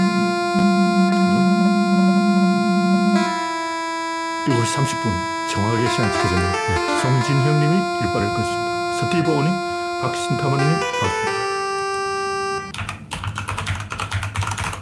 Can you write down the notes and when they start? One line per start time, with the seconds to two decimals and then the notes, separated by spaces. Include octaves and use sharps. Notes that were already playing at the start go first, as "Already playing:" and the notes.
Already playing: F4
1.13 F4
3.15 E4
4.50 E4
5.86 F4
6.03 G4
6.15 E4
6.20 F4
6.37 G4
6.54 A4
6.76 F4
6.88 D4
6.98 E4
7.21 F4
9.24 F4
10.59 G4
10.82 B4
10.94 B4
11.04 A4
11.27 G4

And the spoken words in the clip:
떴습니다. 오늘은 7시 30분 정확하게 시간이 지켜졌네요. 네, 송진형 님이 일발을 끊습니다. 스티브 오님, 박신타마님, 반갑습니다.